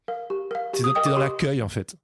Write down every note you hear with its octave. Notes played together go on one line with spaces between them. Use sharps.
A#4 F5
G4
A#4 F5
G4
D#6
A#4 D#5 G5 D#6
D6
G4 C6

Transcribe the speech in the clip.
t'es dans, dans l'accueil en fait.